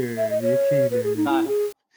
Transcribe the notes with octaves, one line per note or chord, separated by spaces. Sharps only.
E5
D#5
C#5
B4
G#4
D#4
E4
G#4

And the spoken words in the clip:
øh, vi er ikke helt... Øh, Nej,